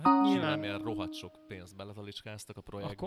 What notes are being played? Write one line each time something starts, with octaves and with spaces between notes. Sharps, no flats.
C#4 F#5 A#5 D#6
D#4